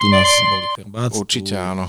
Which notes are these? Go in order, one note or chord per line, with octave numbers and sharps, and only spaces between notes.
C6
D5
C6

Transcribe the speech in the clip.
tu nás boli chrbát, Určite áno.